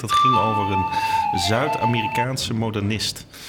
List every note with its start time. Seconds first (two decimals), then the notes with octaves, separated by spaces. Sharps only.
0.10 D6
0.33 A5
1.21 G#5
1.33 G5
1.43 F5
1.54 E5
1.65 A5
1.80 A5
1.95 A5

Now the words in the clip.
Dat ging over een Zuid-Amerikaanse modernist.